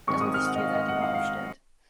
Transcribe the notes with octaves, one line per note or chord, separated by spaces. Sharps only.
G#2 D#3 G#3 C4 C#6
D#6
F6
F#5
D#5
F5
D#5
F#5
F5
F5